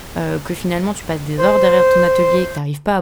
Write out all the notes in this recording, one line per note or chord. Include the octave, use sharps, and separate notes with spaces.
C5